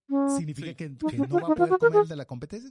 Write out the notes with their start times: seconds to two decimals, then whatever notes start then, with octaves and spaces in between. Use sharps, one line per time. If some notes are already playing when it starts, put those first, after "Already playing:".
0.10 C#4
1.02 D#4
1.17 C#4
1.32 F4
1.47 D#4
1.59 F4
1.70 F#4
1.82 A#4
1.93 G#4